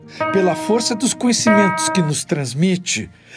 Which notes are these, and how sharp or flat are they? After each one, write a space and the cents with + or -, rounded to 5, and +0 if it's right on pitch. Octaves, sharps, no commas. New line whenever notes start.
D#4 +15
D#4 +30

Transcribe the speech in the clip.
pela força dos conhecimentos que nos transmite,